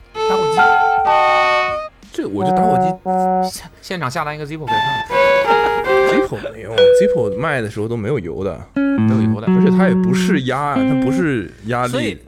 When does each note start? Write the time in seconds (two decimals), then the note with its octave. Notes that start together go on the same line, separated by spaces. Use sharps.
0.17 A4
0.57 F#5 G5 A5 F6
1.07 F#4 D#5 A5
2.41 F#3
3.06 F#3
4.69 A5
5.11 B4 C#5
5.46 G#4 A#4
5.85 G4 C5
6.78 B4
8.76 C#4
8.98 A2
9.47 F#3
10.76 C4